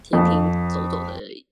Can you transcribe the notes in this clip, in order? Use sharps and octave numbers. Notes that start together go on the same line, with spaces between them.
F2